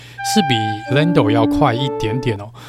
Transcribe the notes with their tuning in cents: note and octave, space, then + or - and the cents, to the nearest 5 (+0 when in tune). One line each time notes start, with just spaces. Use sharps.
G5 +15
D4 -25
A4 +0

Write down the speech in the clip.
是比 Lando 要快一点点哦。